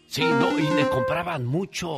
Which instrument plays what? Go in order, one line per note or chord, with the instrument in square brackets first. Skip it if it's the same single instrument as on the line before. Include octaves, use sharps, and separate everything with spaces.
[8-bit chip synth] C4 [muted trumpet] A#4
[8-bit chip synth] A#3
C4
D4
[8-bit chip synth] D#4 [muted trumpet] C5
[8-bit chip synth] D4
C4